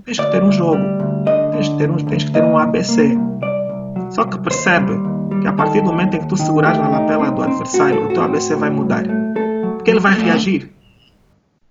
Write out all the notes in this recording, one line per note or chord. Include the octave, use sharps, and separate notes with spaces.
D2 D5
D2
G3
D2
D3 D#5
D3
D2
D2
A#3 D#5
C2
A#3
C2
C2 D5
C2
F#3
C2
D#2 C5
G3
D#2
G3
D#3 A4
D#2
D#2
D#3
A3 G4
D#4
C4
C4
A2 F#4
A4
A2
F#4
C4
A2
G2
A3
A3 A4
F#3
F#3
A3